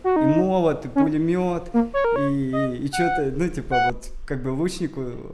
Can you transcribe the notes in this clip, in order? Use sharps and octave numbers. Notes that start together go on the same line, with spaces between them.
F#4
D#4
C#4
A#3
C#5
A#4
C#5
D#5
F#5
F#5